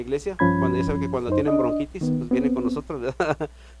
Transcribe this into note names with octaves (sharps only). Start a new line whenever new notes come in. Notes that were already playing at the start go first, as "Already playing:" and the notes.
G2 F3 C#4 B5 G#6
F#2 D#4 C5
D4 D#5
D#3 B3
B3 C4